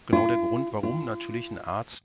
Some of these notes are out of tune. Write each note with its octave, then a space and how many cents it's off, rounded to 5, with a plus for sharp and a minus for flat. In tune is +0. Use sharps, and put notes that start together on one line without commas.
F4 -45
F4 -40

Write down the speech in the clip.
genau der Grund, warum natürlich ein Arzt